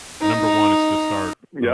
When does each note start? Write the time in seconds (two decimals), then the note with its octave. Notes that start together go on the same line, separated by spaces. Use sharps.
0.21 D#4